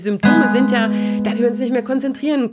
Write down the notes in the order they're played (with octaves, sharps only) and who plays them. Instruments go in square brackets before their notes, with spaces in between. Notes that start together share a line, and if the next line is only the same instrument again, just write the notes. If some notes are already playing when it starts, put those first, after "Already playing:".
[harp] G#3 B3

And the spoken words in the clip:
Symptome sind ja, dass wir uns nicht mehr konzentrieren